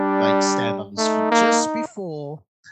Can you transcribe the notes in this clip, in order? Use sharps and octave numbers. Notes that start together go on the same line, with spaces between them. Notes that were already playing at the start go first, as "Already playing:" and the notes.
Already playing: G3 D4
A3 D#4
A#3